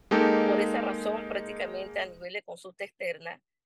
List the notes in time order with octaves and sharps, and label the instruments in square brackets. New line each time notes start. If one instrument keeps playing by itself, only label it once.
[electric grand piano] G#3 A#3 D#4 G4 A4